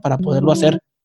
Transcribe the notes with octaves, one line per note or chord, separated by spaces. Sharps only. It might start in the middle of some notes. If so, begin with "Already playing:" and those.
F#3
E4